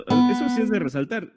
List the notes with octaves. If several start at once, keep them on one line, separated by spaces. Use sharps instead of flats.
B3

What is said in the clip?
Eso sí es de resaltar.